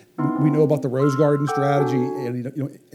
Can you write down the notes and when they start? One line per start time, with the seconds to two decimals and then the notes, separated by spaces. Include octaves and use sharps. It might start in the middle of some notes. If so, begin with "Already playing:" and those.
0.18 B3 D#4 E4 C6
0.35 C4
1.00 C6 E6 F6
1.47 A4 F#5 G5 D6 E6 G6
1.76 D4 F#4 A4 G#5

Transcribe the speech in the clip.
We, we know about the Rose Garden strategy, and you know,